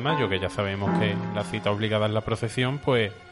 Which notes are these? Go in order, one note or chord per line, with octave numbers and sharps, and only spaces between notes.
C#3 B4 A5 C6 F#6
F2 G#2 E3 F3 G3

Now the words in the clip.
mayo, que ya sabemos que la cita obligada es la procesión, pues